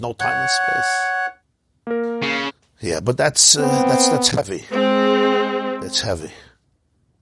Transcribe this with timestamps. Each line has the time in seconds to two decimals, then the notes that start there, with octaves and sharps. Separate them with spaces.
0.20 C#5 F#5
1.87 A#3 A#4
2.23 C#3
3.59 B3 C4
4.73 G#3 C4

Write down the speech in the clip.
no time and space. Yeah, but that's, uh, that's, that's heavy. It's heavy.